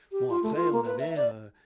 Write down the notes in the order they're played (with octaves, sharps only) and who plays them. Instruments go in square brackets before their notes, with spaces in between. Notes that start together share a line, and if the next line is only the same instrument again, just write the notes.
[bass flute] G4
F4
A3
F4
A#3
B4
E5
D5